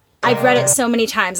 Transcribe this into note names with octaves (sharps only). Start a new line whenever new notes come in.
C3 D#3 G3 A#3
C3 D#3